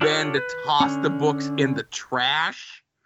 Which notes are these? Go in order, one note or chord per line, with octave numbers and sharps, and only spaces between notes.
D4 F4 G4 A4 B4 C#5
B4
D3 C#4